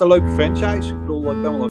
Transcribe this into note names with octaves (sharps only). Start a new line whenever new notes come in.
A1 E2
A2 A3